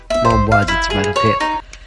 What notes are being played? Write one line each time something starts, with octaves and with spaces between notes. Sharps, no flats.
E5
C5
F5
E4
G#4
C#5
D#4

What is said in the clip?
مو بواجد جماعة الخير.